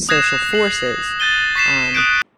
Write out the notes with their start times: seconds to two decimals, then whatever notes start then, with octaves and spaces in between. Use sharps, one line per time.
0.09 D#6 F#6 G#6 A#6 C7 E7
0.53 C7 F#7
1.20 F#6 G6 A6 D#7 G7
1.56 C#6 B6 C7 E7
1.95 D#6 F#6 G6 D7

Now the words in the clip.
social forces. Um,